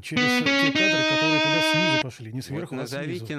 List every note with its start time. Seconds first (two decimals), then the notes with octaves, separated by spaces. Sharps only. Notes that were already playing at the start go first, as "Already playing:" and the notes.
0.17 B3
0.46 C#4
0.75 D#4